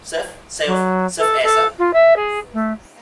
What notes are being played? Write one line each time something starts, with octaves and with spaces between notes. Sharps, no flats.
F#3
A4
A4
F4
E5
G#4
A3